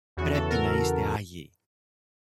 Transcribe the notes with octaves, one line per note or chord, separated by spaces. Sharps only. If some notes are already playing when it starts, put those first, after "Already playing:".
E2 C#3 E3 F#4
A4
A#4